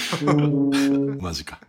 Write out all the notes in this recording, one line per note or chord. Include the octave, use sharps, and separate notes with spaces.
D3
C#3